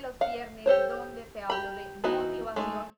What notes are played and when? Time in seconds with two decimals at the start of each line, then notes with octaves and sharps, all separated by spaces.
0.21 F5 F#5
0.66 G4 A4 C5 C#5
1.50 G4 B5
2.04 E3 B3 D#4 E4 F#4
2.56 G#3 A3 D#4